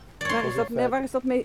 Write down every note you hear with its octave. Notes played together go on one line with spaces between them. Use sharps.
C#5 D5 C6